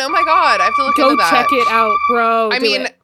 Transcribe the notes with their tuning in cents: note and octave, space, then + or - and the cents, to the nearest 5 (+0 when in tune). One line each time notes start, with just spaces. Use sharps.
D6 -5